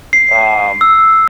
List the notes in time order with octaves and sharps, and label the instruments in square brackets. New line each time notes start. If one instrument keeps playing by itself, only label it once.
[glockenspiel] C7
E6